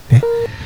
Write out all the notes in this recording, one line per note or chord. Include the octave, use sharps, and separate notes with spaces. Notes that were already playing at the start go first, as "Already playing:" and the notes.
A#4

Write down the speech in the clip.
ね。